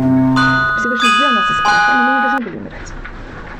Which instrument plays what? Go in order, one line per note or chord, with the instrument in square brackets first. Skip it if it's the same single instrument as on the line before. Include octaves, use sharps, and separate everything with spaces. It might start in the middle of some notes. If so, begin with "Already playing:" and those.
Already playing: [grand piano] C3
[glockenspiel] C6 D#6 F#6
D#6 G#6 D#7 F#7
G#5 C6 F#6